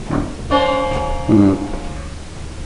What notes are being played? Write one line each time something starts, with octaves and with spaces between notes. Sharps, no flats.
A#3 C#4 C5